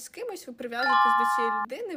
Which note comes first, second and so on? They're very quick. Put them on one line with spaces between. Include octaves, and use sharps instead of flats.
F6 A6 G#5 C6 D6